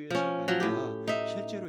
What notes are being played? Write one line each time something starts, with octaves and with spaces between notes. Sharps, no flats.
F3 C#4
F3 F#3
A2 G4
D#4 E5